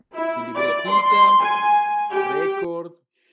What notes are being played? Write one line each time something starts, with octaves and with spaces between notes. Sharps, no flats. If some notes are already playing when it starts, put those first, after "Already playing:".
E4
D5
C6
G#5
G4